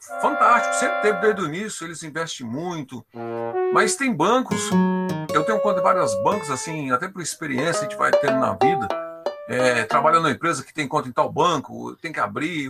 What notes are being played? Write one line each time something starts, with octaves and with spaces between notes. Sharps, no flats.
C4 C#5 D5 F5
A#2
F#4
G#3
F#3
D#3
C#5
A4
C5
G#3
D5
A3
G4
E3
D5
D#3
A#3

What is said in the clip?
fantástico, sempre teve desde o início, eles investem muito. Mas tem bancos, eu tenho conta em vários bancos, assim, até por experiência a gente vai tendo na vida. É, trabalhando na empresa que tem conta em tal banco, tem que abrir.